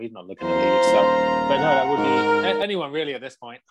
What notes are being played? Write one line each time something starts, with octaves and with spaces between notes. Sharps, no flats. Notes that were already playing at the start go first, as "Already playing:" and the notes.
E2 F4 C5 A#5
D#1
F#5
G#2 A#4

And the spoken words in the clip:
He's not looking to leave. So, but no, that would be anyone really at this point.